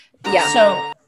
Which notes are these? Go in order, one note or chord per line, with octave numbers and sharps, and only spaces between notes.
D3 A#5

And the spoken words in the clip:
Yeah. So